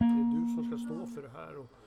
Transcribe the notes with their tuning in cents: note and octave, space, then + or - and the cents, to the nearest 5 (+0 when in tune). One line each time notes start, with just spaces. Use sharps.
A#3 +15